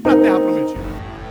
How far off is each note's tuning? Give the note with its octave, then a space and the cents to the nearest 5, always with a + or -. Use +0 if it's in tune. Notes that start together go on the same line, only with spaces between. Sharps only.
C4 +0 D#4 +0 A#4 +10